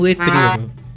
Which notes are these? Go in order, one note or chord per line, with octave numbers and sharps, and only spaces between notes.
F3
F#3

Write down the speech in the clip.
letreiro.